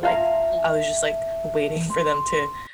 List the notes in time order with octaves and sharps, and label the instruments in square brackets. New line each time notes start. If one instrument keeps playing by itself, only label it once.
[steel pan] F4 F5 A#5 [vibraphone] E5 A5
[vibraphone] C6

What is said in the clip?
Like Yeah. I was just like waiting for them to